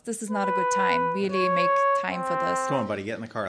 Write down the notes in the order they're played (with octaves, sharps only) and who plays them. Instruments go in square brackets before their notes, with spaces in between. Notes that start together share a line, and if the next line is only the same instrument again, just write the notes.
[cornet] B4
C#5
C4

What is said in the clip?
This is not a good time really right. make time for this. Come on buddy get in the car.